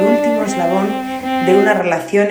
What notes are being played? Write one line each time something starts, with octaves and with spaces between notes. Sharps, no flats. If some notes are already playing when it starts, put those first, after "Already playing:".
Already playing: D4
C4
C4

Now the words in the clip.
último eslabón de una relación